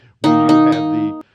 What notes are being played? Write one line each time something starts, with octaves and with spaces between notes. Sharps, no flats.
D#3 A#3 D#4
D#4
D#4